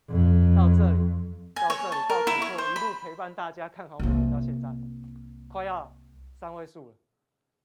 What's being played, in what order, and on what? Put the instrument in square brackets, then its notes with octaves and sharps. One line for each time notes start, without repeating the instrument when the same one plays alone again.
[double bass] F2
[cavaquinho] G#5
C#5
A5
A#4
E4
C#5
C5
B5
[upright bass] C2 A#3